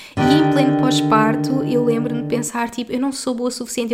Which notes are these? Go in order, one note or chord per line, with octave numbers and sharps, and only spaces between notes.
D3 D#3 D4 G4 G5